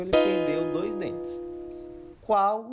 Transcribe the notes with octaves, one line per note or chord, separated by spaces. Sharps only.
D#4 F4 B4 D#5 G#5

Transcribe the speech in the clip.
ele perdeu dois dentes. Qual